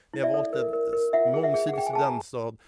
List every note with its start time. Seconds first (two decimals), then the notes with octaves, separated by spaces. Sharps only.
0.14 E4
0.23 D5 E5
0.34 A4
0.53 A#4
0.73 A#4
0.93 A#4
1.13 F4 E5 F#5
1.34 G#4
1.43 E5 F#5
1.54 G#4
1.69 F#5
1.73 G#4 G5
1.87 G#5
1.93 G#4 A5
2.04 G#5 A#5